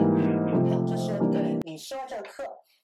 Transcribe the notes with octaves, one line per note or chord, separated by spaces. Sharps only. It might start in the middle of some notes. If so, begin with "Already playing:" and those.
Already playing: G#2 E3 G3 A#3
C3 F3 A3
E3 G3 A#3 D4